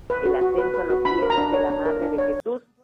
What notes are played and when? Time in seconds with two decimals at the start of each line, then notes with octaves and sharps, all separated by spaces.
0.10 B4
0.25 F#4
0.41 F#4
0.58 B4
0.74 B4
0.90 F#4
1.05 D4 B5
1.22 A#4
1.30 A#5
1.38 D4
1.54 C#5
1.70 D4
1.86 A#4
2.02 D4
2.18 C#5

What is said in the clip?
El ascenso a los cielos de la Madre de Jesús